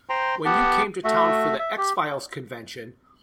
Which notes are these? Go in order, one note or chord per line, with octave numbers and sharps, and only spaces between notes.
C5 G5 A#5 C6
B3 G4 F#5 A5
A3 F#4 E5
E5
G4